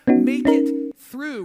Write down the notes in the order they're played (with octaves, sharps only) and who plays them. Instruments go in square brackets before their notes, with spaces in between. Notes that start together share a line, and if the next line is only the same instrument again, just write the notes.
[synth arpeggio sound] B3 C#4 D#4 F#4
C#4 D#4 A#4